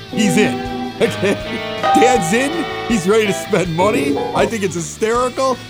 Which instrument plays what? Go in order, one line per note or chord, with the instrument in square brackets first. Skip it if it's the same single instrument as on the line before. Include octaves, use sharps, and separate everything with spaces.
[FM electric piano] B3 [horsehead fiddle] G4
[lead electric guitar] G#2 [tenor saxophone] D#4
[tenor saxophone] D#3 [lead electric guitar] A3
[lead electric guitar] F#4 [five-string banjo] D#5 G5
[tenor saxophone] A2
[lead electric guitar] E4 E5 [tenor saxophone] G4
[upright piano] C#2 D4 A4 C#7
F#2 C#3 F3 A3
G4 A#4 B4 F#5 G#5
E1 F2 C5 C#5 E5 A#5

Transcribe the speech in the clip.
He's in. Okay. Dad's in. He's ready to spend money. I think it's hysterical.